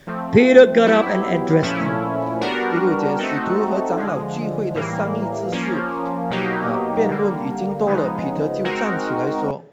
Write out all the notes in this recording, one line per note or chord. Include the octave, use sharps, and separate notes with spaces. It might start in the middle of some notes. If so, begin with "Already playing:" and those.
F3 A3 C4
F#3 B3 E4 G4
A#2 F3 A3 C#4 E4
G3 B3 D4 F#4 A#4
A3 C4 D#4 F#4 A4
D3 F3 G#3
A2 E3 G3 A#3
F3 A#3 C#4
B2 F#3 A#3 D#4 G4
D3 G3 A#3
C#3 F3 G#3 B3 D#4
G#3 C4 D#4 F#4 A#4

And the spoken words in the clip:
Peter got up and addressed them. 第六节，使徒和长老聚会的商议之事，啊，辩论已经多了，彼得就站起来说，